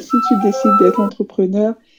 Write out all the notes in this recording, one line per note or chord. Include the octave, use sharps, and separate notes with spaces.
E6
F#5
G5
C5
E6
A#4
B5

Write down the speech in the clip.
si, tu décides d'être entrepreneur,